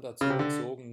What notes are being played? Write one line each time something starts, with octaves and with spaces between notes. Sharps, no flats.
C#3
C3
D3